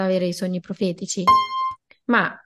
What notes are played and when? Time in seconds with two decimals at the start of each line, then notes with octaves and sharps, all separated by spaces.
1.27 C6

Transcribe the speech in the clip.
avere i sogni profetici, ma